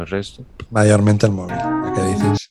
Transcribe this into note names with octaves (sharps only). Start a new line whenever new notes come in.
C3 A#3
D#4
F#4
G#3
G#2 D3 D4 G#4